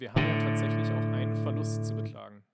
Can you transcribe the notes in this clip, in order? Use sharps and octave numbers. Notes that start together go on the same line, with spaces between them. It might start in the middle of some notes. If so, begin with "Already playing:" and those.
A2 D3